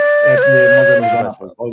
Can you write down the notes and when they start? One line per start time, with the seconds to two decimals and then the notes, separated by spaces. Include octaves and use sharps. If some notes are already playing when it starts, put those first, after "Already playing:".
Already playing: D5
0.38 B4
0.43 C#5
1.01 F5